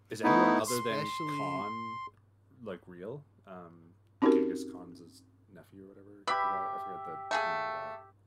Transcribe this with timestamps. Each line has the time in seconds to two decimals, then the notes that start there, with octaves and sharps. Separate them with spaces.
0.24 A3 B3 D#4 E4
0.68 C6
4.22 C4 C#4 D#4 F#4 G4 A#4
6.27 G4 B4 D5 E5 B5
7.31 A3 A#3 G#4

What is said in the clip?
is anyone other than Especially- Khan like real? Um, Genghis Khan's his nephew or whatever the guy I forget the the main guy.